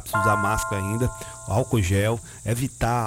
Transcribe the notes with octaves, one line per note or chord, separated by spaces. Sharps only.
E5 A5 C6 F6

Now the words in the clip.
precisa usar máscara ainda, álcool gel, evitar